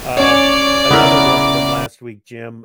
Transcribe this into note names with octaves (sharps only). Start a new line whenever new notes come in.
C#4 C#5 D5 D6
C#3 B3 E4 A#4